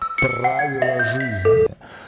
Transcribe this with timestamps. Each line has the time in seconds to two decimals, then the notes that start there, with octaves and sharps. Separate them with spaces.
0.02 E6
0.18 C#7
0.44 F#5
0.59 G#6
0.82 E5
0.99 G6
1.20 B6
1.45 A4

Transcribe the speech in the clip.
правила жизни.